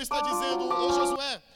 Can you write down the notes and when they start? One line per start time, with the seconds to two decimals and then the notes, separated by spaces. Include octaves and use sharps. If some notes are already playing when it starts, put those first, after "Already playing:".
0.11 D4 D6
0.31 F4
0.50 F#3
0.70 F3 D6
0.89 C#4
1.00 D6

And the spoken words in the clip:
está dizendo, ô Josué,